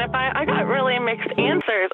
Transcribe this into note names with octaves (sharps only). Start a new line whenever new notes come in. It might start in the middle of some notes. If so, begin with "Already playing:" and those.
Already playing: D2 C3 F3 G#3
D3 F3 G#3
D3 G3 D4 G#4